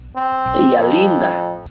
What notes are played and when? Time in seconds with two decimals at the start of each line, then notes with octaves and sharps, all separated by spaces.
0.16 C4
0.78 F2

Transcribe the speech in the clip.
y a Linda.